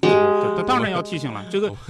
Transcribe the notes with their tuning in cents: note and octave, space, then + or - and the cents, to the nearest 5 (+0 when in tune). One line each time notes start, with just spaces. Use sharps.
G#3 +0 G4 -25